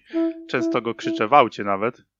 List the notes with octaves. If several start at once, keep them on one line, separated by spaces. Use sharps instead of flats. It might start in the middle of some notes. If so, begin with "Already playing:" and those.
E4
E4
E4